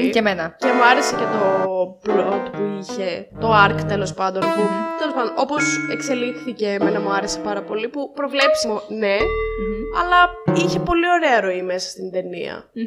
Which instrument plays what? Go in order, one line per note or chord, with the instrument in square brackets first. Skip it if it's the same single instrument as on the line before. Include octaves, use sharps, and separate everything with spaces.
[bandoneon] D#2
A3 F#4 A4 B4 D#5 F5
C3 D#3 F#3 A3 D4 G4
[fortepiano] F#3 G#3 A3 C4 D4 F#4
B3 A#4 C5 G5
D#3
B3
[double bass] G1 D#3
[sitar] E4
[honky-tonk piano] D3 G#6 D#7 [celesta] D#4 F6 C#7
[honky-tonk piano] F3 D#4 E4 [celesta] B4
[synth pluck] D#5
[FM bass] D#1 [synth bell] A4
[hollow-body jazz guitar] D#3 F3 F#3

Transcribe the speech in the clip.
Μμμ, Και εμένα. Και μου άρεσε και το plot που είχε, το arc τέλος πάντων. Που, τέλος πάντων, όπως εξελίχθηκε, εμένα μου άρεσε πάρα πολύ. Που προβλέψιμο, ναι, αλλά είχε πολύ ωραία ροή μέσα στην ταινία.